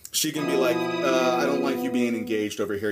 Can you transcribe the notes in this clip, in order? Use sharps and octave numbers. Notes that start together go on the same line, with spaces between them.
B2 F3 E4 D#6
B3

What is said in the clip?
she can be like, uh, I don't like you being engaged over here.